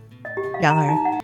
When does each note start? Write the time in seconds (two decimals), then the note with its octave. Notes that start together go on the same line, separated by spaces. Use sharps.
0.25 D#5
0.37 G4
0.54 F5
0.70 A#5
0.89 D#4
1.05 F#5